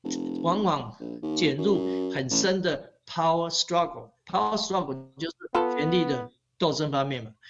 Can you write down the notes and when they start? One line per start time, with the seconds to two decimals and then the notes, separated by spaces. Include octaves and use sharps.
0.04 F1
1.00 A#1
1.22 D#2
1.58 F#2
2.31 A1
5.55 B3 F4 A4 B4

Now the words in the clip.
往往 卷入很深的 power struggle。Power struggle 就是权力的斗争方面嘛，